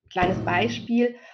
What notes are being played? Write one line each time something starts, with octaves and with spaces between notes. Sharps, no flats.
A2 C3 D#3 F#3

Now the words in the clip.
Kleines Beispiel,